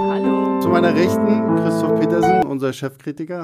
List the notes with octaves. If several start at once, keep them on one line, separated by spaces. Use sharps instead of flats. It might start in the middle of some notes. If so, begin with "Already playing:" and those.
Already playing: G3 A5
C4
A2
A2
E3
A3
F#5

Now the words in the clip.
Hallo. Zu meiner Rechten Christoph Petersen, unser Chefkritiker.